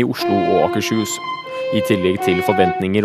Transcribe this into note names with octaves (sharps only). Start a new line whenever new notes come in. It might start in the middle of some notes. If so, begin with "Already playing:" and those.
F4
C6
C5
F#4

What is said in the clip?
i Oslo og Akershus. I tillegg til forventninger